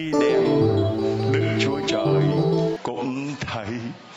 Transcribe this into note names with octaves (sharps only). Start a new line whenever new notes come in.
D4 A4 D5
E3 G4
D3 E4 A4
A2 G4
G2
E4
A2
G4
G4
E4
G4
G4
E4
D3 G4
E4
D3
A4
E3 G4
E4 A4